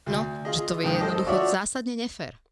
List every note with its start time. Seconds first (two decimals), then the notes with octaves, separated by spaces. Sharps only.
0.06 D2
0.45 F4 G#4 D#5
0.83 D#2 G#2 F3 G5 D#6
1.01 A4 C5 D#5
1.26 D4 F4 F#4 C#5 D5 E5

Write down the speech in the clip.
No. Že to je jednoducho zásadne nefér.